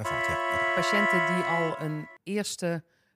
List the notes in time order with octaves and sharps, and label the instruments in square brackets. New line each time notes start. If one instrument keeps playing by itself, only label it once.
[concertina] F4 C#5 E5 B5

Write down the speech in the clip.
en vaat, ja. Okay. Patiënten die al een eerste